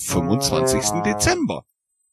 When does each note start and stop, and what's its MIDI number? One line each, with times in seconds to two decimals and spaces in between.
0.10 0.48 49
0.50 0.82 48
0.82 1.31 44